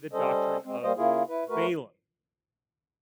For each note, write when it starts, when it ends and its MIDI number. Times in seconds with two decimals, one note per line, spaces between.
0.13 0.57 55
0.13 0.57 61
0.13 0.57 69
0.13 0.57 72
0.13 0.57 75
0.65 0.77 56
0.65 0.77 60
0.83 0.93 55
0.83 0.93 58
0.83 0.93 72
0.83 0.93 75
0.97 1.23 49
0.97 1.23 58
0.97 1.23 64
0.97 1.23 65
0.97 1.23 68
1.29 1.44 64
1.29 1.44 71
1.49 1.67 57
1.49 1.67 66
1.49 1.67 70
1.49 1.67 71